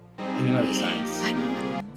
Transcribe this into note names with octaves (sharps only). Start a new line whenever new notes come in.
G3 C4 D#4 G#4
F3 A#3 D#4 G4
C3 G3 A#3 F4 G#4